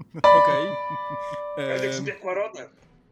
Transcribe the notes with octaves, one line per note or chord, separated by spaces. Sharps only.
D5 B5